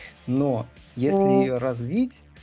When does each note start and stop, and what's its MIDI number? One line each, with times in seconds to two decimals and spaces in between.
1.09 1.41 55